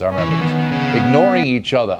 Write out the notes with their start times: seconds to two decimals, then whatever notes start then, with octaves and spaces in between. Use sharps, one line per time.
0.09 C#4
0.18 E3
0.31 E3
0.41 D#3 B3
0.72 C#3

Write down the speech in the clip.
I remember this ignoring each other.